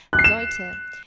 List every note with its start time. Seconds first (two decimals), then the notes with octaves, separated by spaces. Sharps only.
0.13 F#6
0.19 C7
0.24 E7